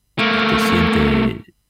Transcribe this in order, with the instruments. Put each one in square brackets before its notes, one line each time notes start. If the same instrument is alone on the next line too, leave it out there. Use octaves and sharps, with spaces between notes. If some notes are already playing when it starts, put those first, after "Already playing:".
[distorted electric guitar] A3 A#3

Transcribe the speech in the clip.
este, siente